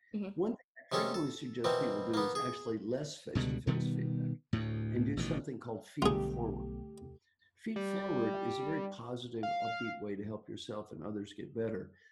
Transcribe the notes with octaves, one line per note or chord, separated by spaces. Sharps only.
C3 G#3 A#3 C#4 A4
A4
B2 E3 A#3 C4
A#3 B3
G#4
C#2 B2 D3 G3
B2 D#3 G3 B3
D2 A2
A1 B2 D#3
B1 D3 G3 A3 F4 G4 G#4
G3
F5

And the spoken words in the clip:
Mm-hmm. One thing I frequently suggest people do is actually less face to face feedback and do something called feed forward. Feed forward is a very positive, upbeat way to help yourself and others get better.